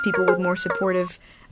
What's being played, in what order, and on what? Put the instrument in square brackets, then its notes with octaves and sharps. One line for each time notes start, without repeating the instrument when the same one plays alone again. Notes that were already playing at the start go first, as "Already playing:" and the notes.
Already playing: [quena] F6
[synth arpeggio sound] A#4 C#5
G#4 C5
[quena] F6
F#6
[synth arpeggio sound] A#4 C#5 [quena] F6
[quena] C#6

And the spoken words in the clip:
People with more supportive